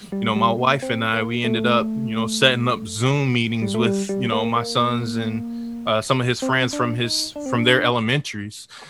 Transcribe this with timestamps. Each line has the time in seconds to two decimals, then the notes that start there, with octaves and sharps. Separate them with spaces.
0.12 G3
0.36 G3
0.59 A#3
0.82 C4
1.14 A#3
1.44 A3
3.62 G3
3.74 A3
3.86 G3
4.09 G3
4.32 A#3
4.56 A#3
6.42 C4
6.73 D4
7.04 D#4
7.36 D4
7.46 C4
7.56 D4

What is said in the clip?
you know my wife and i we ended up you know setting up zoom meetings with you know my sons and uh, some of his friends from his from their elementaries.